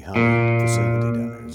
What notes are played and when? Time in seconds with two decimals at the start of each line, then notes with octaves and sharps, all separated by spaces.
0.16 A#2